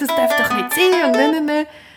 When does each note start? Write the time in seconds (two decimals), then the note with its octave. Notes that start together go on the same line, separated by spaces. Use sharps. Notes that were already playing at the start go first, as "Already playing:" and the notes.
0.09 E4
0.30 D4
0.50 B3
0.71 D4
0.92 E4
1.14 A4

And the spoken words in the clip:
das darf doch nicht sein und ne, ne, ne.